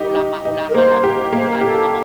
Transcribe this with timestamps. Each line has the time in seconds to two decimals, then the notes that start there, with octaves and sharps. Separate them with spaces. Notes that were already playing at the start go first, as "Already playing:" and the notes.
Already playing: G3 D#4 G4
0.16 D#4
0.45 D#4
0.70 A#4
0.74 A#3 C5
1.04 G4
1.32 A#3 C5
1.48 A#4
1.61 G4 A4